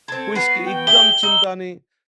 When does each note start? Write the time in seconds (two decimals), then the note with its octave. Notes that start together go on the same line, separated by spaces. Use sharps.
0.08 C4 A4 G#6
0.35 B3 F#4 B4 C7
0.65 G5
0.87 G4 G#4 E5 G7
1.23 D#4 E6